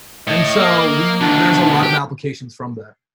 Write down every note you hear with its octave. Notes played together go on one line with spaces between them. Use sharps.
A2 D#5
A#3
D2 B2 D4
G4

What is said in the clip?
and so we, there's a lot of applications from that